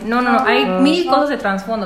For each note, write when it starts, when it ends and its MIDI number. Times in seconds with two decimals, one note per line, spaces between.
0.24 0.45 60
0.45 0.64 68
0.65 0.92 54
1.07 1.20 60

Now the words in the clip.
No, no, no, hay mil cosas de trasfondo.